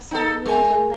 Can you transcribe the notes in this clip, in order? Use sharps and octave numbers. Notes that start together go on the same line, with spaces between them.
D#4 A4
G#3 A#4 G#5